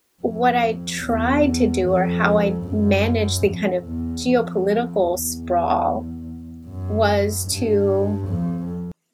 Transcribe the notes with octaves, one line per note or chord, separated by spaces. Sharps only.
F2
E2
F2
F#2
F2
E2
F2
E2
F#2
G2
F2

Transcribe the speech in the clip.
what I tried to do or how I managed the kind of geopolitical sprawl was to